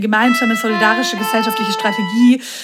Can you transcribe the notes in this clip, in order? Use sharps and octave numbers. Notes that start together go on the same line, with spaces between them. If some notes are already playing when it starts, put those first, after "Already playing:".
E5
F4
A4
B5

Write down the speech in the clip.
gemeinsame, solidarische gesellschaftliche Strategie?